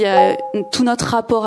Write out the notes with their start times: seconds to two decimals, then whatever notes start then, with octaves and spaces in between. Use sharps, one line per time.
0.13 C5 G#5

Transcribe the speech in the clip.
y a tout notre rapport